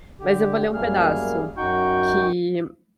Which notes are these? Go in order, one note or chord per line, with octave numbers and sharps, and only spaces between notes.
D3 G4
F#2 G3 A3 A#3 G#4 F6
F#2 D#4 F#4 G5 C#6 G6